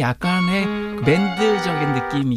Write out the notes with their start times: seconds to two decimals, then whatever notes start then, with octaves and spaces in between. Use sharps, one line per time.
0.23 C#6 F6
0.61 G#3
1.04 C#4 F5 F#5
1.37 B3 G4 A#4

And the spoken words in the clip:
약간의 그 밴드적인 느낌이